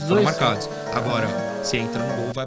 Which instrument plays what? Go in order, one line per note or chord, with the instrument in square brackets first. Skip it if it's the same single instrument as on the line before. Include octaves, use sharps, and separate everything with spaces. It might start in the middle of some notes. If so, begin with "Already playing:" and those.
Already playing: [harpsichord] G3
E3
A3 C#5
D3 A#4
D3 A4
A3
A2 A#4
A2
A#3 C#5
D5
G3
C#5
C#3
C#3
A#3
G3
D5
A2 C#5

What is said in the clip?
é, os dois? Foram marcados. Agora, ah, se entra no gol vai